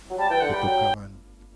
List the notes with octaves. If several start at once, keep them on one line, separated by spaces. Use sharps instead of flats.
F#3
G3 A5
E3 G5
D3 F#5
G3 G5
F#3